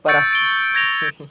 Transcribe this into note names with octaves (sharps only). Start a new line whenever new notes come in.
C#6 E6 G6 A6 C#7 D7
A6 D7 G7
G#6 A#6 F7 G7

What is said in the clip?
parah.